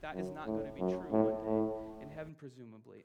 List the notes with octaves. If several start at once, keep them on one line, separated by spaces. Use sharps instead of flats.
F#2
A2
F#2
A2
A2